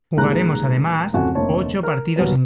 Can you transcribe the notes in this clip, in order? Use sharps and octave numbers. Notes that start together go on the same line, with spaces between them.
D#1 D#2 G#3 G#4 A#5 F#6
D1 F2 C#3 F#4 A4 G#5
F1 D2 A#3 C4 C#5 A5
A#4 F6
D#1 F#3 G3 B3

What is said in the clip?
Jugaremos además 8 partidos en